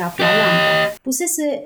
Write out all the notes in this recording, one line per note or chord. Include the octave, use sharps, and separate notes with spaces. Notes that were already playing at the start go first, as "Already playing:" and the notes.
G4 D#5